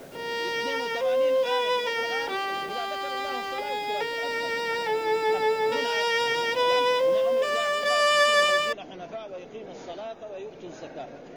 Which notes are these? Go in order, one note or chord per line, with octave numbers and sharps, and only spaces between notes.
A#4
C5
B4
A#4
G4
G4
G#4
A#4
A4
A#4
B4
C5
D5
D5